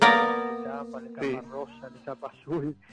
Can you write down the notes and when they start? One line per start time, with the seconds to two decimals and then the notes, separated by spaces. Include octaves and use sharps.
0.02 A#3 B3 A#4 D5